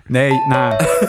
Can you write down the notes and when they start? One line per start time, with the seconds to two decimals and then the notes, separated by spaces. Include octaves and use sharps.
0.31 A5
0.54 C#5
0.71 E5
0.85 B4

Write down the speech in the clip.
Nein, nein.